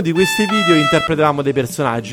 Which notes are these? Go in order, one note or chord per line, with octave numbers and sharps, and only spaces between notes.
A5
E5